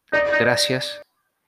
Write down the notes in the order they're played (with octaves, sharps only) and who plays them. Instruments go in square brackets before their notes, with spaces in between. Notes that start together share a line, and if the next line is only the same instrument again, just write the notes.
[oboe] D#4 [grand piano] D5
[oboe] D#4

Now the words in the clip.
gracias.